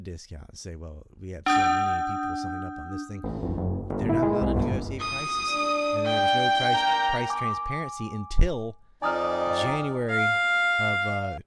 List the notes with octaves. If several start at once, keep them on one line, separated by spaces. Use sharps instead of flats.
D4 D#6 G6
A1
F1
F#1
G1
E4
G#3
C2
G1
D#6
D4
G5
A#3 A#5
G#5 D6
F2 D#4 D5 G#5 D#6 F6
F5